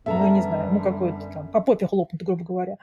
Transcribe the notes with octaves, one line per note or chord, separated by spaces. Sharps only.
F#2 D3 G3 B3 A4 E5 A#5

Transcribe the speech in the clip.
ну, не знаю, ну, какой-то там, по попе хлопнут, грубо говоря.